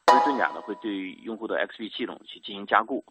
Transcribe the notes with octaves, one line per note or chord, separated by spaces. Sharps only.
D#5 G#5 B5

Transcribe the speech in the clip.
XP 盾甲呢会对用户的 XP 系统去进行加固。